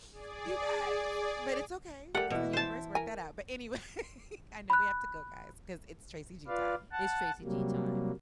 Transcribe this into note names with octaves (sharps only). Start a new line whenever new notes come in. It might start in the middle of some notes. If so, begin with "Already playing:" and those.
G#4 D5
G3 A3 G4 A#4 F#5
B2 E3 E4
C5 A5
A#4 G#5
B5 F#6
F4 B4 D5 F5
F#5 A5
C3 F#3 G3 A#3